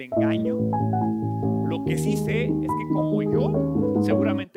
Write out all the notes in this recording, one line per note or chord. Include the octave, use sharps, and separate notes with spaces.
E5
A2 D#5
A2
B4
A1
G#5
A1
F#5
A2 G#5
A1
A1
C#4
D#2
G#3
D#2
D#3
D#2 B5
D#3
D#5
G#3
G#4
D#2
C#4 C#5
G#2 A4
B4
G#2
C#5
C#4